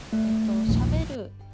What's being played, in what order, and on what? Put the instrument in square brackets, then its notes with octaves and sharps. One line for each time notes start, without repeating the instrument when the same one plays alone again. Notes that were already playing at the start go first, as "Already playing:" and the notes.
[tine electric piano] A3
[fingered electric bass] A#1 D#2 A#2